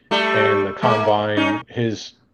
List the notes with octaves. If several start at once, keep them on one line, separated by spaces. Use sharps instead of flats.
G3 A3
G#3 A#3
C#4 D#4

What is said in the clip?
and the combine, his